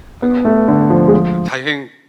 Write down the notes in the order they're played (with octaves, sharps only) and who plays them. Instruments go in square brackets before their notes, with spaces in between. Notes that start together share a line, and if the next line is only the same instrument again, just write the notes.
[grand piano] B3
A3
D3
F3
G#3
F3